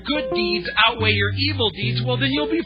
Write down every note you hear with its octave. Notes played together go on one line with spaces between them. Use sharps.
C5
F4
G#6
G2
B2
A4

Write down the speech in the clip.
good deeds outweigh your evil deeds, well, then you'll be